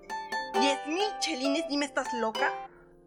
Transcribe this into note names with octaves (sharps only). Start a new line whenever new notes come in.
A5
A5
G4 B4 D5 A5
G5
E5
A5
G4 C5 B5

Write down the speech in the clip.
¿Diez mil chelines? Dime, ¿estás loca?